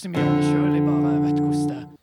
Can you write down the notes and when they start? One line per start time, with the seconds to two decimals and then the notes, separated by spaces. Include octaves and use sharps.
0.14 F2 D3